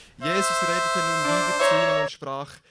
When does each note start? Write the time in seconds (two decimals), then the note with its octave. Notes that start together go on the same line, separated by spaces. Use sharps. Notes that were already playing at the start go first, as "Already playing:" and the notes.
0.23 C5 E5
1.23 D4
1.59 C#5 D5 E5 A#5